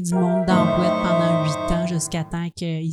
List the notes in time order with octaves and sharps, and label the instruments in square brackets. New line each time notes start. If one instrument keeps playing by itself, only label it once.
[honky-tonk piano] G4 A#4 [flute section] E5
[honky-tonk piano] F#2 A2 D#3 [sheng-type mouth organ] D#4 C5 C#6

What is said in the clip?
du monde dans la boîte pendant huit ans jusqu'à temps qu'il